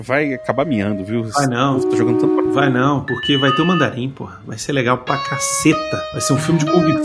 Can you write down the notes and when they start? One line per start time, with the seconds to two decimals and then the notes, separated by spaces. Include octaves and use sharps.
0.17 D#5
1.71 D#4 F#4
3.08 A6
3.23 F#7
3.48 D#6
3.63 E7
5.08 C#5
5.73 D#5
6.37 D#3
6.68 D#5